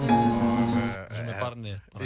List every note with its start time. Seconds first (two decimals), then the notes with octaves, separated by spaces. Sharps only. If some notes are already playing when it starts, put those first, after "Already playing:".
Already playing: C#3
0.09 A#2 G#5
0.25 A#2
0.41 A#2
0.56 A#2
0.73 A#2